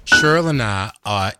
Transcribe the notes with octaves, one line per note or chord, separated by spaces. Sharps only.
F#6